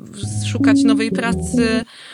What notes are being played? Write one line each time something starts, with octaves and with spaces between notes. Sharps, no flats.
G#2
C#4
F#3
E2
B3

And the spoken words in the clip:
szukać nowej pracy,